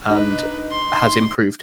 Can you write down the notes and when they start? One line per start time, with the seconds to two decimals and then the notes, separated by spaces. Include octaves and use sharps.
0.10 D4 D#4 B4
0.71 C6